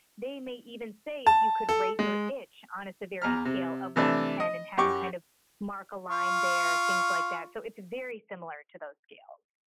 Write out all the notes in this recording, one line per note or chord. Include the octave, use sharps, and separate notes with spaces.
A5
A4
G#3
E2 A#5 F6
C3
C3 E3 A3 D4
D#5
F#2 G4 C#6 D6
F4 C#6